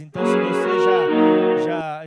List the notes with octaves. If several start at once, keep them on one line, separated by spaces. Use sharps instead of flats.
F#3 A#3 C#4 G#4 B4
F#4 A#4
D#3 F#3 A#3 D#4